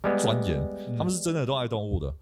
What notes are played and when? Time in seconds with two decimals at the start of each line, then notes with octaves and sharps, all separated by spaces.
0.04 G3 G#3 B3